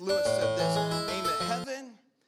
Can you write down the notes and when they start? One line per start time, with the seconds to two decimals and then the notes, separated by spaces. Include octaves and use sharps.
0.09 D4
0.26 A2
0.42 A2
0.59 E3
0.76 G#3
0.91 E4
1.08 A3
1.25 A4
1.40 F3